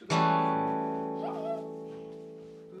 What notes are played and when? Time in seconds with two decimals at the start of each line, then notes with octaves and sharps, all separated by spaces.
0.10 E3 G3 A3 C#4 F#4 G#4